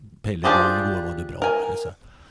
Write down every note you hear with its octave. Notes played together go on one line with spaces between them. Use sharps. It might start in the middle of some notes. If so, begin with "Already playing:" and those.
D4 F4 G4 G#4 C5
A#4 G#5